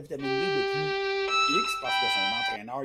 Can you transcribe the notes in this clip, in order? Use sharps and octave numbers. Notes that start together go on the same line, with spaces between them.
G4
E6
G5 B5